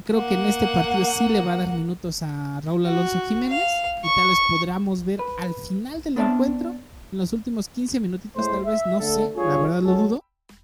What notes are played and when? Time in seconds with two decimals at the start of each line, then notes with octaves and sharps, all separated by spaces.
0.12 A#3 F#5
2.85 F#4
3.49 F5
4.04 C#6
5.19 B4
6.16 B3 C4 D4 D5 E5 A5
8.35 A2 G#3 C5
8.65 E5
8.99 D3 A3 A4
9.35 G2 F4 G#4 C#5
9.82 F#3 G#3 C#4 A4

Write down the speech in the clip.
creo que en este partido sí le va a dar minutos a Raúl Alonso Jiménez. Y tal vez podamos ver al final del encuentro, en los últimos 15 minutitos, tal vez, no sé, la verdad lo dudo.